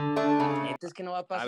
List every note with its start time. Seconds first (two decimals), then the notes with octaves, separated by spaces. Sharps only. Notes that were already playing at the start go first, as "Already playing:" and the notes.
Already playing: D3
0.16 A3 D4
0.40 C#3